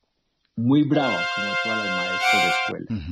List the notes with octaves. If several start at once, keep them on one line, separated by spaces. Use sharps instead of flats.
C5 F5
F#5 D6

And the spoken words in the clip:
muy brava, como todas las maestras de escuela,